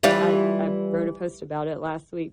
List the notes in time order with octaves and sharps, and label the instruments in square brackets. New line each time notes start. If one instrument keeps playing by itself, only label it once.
[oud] E3 G3 F4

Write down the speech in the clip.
I I wrote a post about it last week.